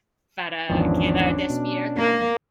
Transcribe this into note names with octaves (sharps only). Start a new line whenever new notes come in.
G#1 E2 F3 C#4 D4
B2
A#3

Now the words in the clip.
para quedar despierto.